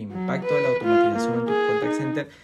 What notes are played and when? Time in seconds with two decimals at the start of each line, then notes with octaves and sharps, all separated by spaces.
0.12 F#3
0.45 B4
0.84 F4
1.16 A#3
1.49 G#4
1.86 D#4